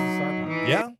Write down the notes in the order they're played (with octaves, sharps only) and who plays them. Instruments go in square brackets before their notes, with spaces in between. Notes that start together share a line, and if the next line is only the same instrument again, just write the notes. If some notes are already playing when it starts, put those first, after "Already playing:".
Already playing: [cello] F#3 [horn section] D#4
[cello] E3